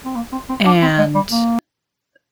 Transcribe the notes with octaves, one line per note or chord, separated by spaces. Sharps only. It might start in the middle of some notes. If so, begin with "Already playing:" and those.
C4
A#3
C4
C4
D4
C4
G#3
G3
A#3